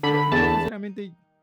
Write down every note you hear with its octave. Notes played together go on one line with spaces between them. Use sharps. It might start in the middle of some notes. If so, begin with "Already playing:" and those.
D3 B5
E2 A5